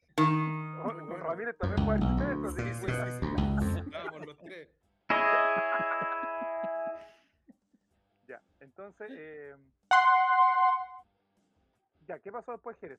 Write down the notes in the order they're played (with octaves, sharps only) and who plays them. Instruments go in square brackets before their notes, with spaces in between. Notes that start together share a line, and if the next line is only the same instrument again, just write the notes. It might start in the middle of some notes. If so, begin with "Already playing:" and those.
[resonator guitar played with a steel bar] D#3
[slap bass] F#2
C#2
B1
D2
A#2
B2
D2
C#2
F2
[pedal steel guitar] E4 G#4 C#5 D#5
[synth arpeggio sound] F#5 C6